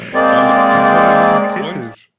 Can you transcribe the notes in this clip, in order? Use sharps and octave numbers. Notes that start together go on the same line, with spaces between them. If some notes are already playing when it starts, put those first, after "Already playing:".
G#3 A#3 C4 D5